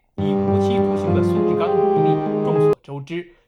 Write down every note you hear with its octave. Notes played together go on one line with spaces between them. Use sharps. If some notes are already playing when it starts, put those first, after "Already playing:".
G2
G3
G2
F3
G#3
G4
D#3
G#3
G#4